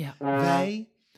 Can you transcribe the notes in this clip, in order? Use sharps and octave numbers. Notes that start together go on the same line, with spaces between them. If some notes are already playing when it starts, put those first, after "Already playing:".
C#3